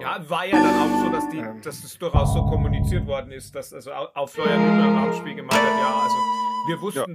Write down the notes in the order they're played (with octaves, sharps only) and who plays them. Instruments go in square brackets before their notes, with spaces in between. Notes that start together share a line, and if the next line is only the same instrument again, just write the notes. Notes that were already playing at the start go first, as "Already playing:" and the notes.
[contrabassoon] G1 [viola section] D4 F#4 [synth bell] D#4 A5 A6
[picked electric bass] D1 G1 C#2
[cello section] F3 G#3 A#4
[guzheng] A3 A#3 D5 [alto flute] B5